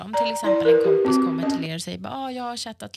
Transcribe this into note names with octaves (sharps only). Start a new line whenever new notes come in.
D5 A#5
E4 D5
A#4 B4
G4
C4 F#4
C#4 D#5